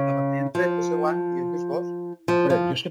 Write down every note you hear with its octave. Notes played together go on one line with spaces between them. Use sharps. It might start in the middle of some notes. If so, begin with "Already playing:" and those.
Already playing: C#3
F3
F3
F3